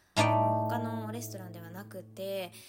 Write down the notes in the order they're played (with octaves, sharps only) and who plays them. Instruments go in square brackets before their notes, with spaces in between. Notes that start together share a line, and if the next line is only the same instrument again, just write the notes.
[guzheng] A2 A3 D#4 D5 G5